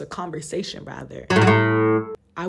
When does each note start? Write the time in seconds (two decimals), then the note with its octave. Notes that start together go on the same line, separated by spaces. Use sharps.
1.30 F#3
1.36 A2
1.42 F#3
1.47 A2